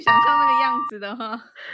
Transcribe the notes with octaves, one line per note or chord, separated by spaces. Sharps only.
A#5 D6